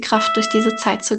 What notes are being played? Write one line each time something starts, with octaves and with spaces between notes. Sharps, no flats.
E5